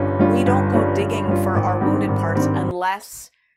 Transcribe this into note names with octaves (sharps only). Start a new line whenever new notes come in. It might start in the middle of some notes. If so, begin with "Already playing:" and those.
Already playing: G1 G2 G3 C#4 F4
G2 G3 C#4 F4
G1
G2 G3 C#4 F4
G1
G2 G3 C#4 F4
G#1
G2 D#3 G3 C4
G#1
G2 D#3 G3 C4